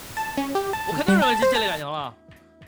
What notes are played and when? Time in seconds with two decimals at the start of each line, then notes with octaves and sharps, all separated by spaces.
0.17 A5
0.37 C#4
0.55 G4
0.73 A5
1.08 G3
1.22 A5
1.42 C5
1.56 A5